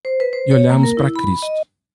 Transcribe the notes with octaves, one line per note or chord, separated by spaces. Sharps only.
C5
B4
C5
C#5
A#3
A#4
E4
B5
D#5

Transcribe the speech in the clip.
e olharmos para Cristo.